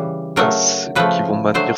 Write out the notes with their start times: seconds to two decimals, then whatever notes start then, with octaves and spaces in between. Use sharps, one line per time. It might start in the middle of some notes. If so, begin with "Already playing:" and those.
Already playing: C#3 E3 G3
0.36 C#3 F#3 A3 A#4
0.95 C#3 F3 A3 B4
1.54 D3 F#3 A3 C5